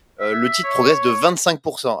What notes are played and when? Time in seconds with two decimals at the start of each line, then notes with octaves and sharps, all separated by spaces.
0.20 E5
0.64 C#5